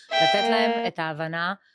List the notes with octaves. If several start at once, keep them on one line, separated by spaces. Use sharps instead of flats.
E5 G5
A#3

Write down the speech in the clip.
לתת להם את ההבנה.